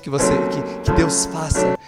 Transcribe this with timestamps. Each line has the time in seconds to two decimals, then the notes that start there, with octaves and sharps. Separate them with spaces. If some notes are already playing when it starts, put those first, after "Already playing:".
0.18 D#2 C#3 F#3 A3 C4
0.86 F#2 C#3 F3 A3
1.54 C#3 F#3 A3 D4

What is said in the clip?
que você que, que Deus faça.